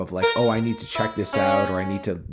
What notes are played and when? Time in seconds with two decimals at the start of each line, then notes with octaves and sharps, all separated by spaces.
0.22 A#4
0.95 E4
1.33 C#4